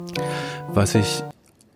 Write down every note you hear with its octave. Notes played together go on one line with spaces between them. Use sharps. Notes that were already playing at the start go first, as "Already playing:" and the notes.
Already playing: F3
D3 B4
D3
F3
D3 A#4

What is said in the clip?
Was ich